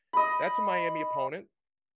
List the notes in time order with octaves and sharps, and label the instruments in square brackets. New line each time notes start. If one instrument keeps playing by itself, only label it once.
[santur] D#5 B5